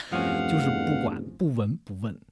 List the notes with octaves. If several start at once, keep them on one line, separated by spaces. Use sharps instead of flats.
F1 E2 G2 F3 C#4 F5 F#5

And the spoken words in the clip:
就是不管不闻不问。